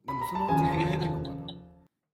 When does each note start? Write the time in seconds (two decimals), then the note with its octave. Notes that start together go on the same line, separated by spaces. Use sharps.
0.08 B5
0.21 A#5
0.35 A5
0.49 F1 D#2 C#3 F3 G#5
0.72 A5